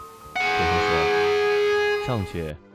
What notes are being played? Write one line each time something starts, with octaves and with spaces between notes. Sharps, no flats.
G#4 F#5